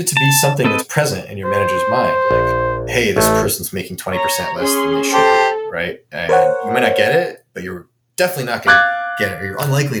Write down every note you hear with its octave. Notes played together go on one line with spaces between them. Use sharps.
A5
C4 A4 B4 D#5
C5
A#1
A1 A3
C#5 A#5
C#4 G#4 C6
G4 A4 C5 A5
A#4 C5 C#5 F#5
F5 D6 F#6 G#6 A6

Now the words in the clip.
it to be something that's present in your manager's mind. Like, hey, this person's making 20% less than they should be, right? And you might not get it, but you're definitely not going to get it, or you're unlikely